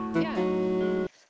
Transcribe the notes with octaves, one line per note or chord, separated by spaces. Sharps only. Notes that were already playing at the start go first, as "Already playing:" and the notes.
Already playing: A2 F#4
E3
F#3 D#4
G#3